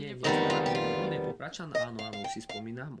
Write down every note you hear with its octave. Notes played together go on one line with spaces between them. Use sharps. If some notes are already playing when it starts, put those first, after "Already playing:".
F2 D#3 G3 B3 D#4
F4
G4
F4
D#5
F5
F5
G5
F5